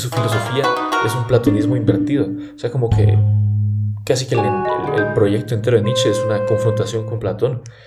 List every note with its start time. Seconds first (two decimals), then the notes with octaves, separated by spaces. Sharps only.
0.12 E3 G#3
0.32 G3 F4
0.46 A#3
0.64 F#4 B4
0.76 D#4
0.92 F#4 A#4
1.47 D4
1.88 D4
2.91 G#2
4.35 F#4 G4 D5 G#5
4.65 D#5 B5
4.84 D3 G#4 G5
4.98 G#3 G6
5.84 C5